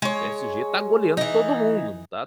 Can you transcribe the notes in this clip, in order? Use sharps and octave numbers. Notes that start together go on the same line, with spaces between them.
G#3 C#5
E3 D#4